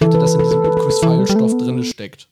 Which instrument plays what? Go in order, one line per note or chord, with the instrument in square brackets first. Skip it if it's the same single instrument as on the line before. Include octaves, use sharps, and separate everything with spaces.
[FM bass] E3 [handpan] A4
[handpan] B4
B4
A4
A4
B4
A4
A4
[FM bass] E3
G3
G3
A3
B3